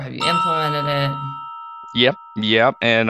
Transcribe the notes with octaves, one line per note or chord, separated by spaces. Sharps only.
A#5 D#6 E6 F7 G7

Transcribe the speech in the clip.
have you implemented it? Yep, yep, and